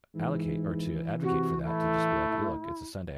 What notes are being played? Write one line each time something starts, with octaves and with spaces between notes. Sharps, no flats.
G#2 E3
C3 F#4
A2 A3 E4